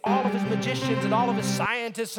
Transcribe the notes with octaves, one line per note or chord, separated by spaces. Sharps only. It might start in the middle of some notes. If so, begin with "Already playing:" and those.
G3 G#3
G3
C3
C3
C3 C4
G3
G3
C3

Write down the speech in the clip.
all of his magicians and all of his scientists